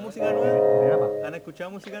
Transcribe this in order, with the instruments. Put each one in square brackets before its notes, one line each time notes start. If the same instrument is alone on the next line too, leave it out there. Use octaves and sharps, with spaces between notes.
[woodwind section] G#2 C#3 D#5